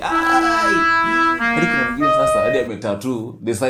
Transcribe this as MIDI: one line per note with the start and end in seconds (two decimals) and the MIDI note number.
0.11 1.35 64
1.40 1.93 58
2.02 2.63 75